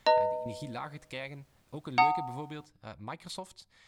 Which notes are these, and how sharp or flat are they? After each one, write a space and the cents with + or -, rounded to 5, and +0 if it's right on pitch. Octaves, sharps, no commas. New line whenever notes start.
B4 +0 D#5 +0 A#5 -40
F#5 +0 A#5 -45 D#6 +0